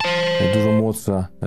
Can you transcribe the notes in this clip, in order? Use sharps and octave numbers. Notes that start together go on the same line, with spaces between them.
C5 A5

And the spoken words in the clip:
y, dużo młodsza